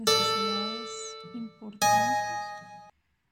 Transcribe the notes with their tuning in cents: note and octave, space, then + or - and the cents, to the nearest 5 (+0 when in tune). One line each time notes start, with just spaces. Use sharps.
A4 +10 D5 +10
D#5 +0 G#5 +0